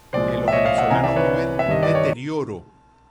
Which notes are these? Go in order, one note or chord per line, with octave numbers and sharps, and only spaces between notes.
C2 A#2 F3 G#3 C5 D5
E5
C#5 D#5
D#5 F5
E5 F#5
C2 C3 E3 G#5 A#5
D5 E5
B4 C#5
E5
G2 D#3 G3 D#5
D5
C#5